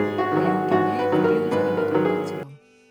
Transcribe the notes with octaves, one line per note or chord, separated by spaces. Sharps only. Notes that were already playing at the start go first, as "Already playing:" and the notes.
Already playing: G#2 G#4
F#4
D#3 F#3
F#4
G#2 F#4
B4
D#3 F#3
A#4
G#2 B4
A#4
D#3 F#3
G#4